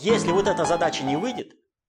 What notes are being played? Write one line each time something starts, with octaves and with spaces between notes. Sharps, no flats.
G#2 E3 A3 C#4 C6
B5
A5
G#5
G5
F#5